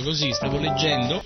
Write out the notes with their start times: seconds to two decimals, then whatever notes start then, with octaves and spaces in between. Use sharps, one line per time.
0.22 C#5
0.32 D5
0.41 F#2 C#3 G3 C#5 E5
0.66 E5 G5
0.91 D5 F#5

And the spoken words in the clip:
così, stavo leggendo